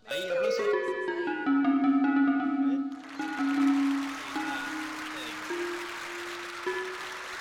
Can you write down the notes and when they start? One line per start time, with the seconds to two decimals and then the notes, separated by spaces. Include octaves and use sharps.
0.11 C#5
0.30 C5
0.44 A#4
0.59 G#4
0.73 F#4
0.88 F#4
1.08 F4
1.27 D#4
1.46 C#4
1.64 C4
1.84 C#4
2.04 D#4
2.16 C#4
2.27 C4
2.40 C#4
3.19 D#4
3.39 C#4
3.58 C#4
4.36 D#4
5.50 F4
6.66 F#4